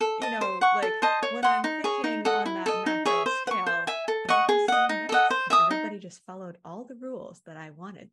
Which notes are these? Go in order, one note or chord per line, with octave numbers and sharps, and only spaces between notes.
A4
D#5 A5
C5
F#5 C#6
A4
C5 D#5 A5
C#5
F#5 C6 D#6
D#4
G#4 C#5
D#4
A4 D#5 F#5
E4
A4 D#5
D#4
G#4 C#5 E5
C5
F#5
C#6
C5
E5 G#5
A4
D#5 F#5 C#6
G#4
D#5 F#5
D#4
A4 D#5 F#5
C5
E5 G#5 D#6
D#4